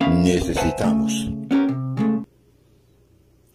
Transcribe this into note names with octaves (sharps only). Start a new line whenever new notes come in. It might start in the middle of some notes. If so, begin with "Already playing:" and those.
C4 C#4 A#4 E5 F5 B5
B4 C5 E5 F#5 G#5 A5
C#3 A3
B3 C#4 G4 A#4
C3
C#3 G#3 A3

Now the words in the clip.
necesitamos.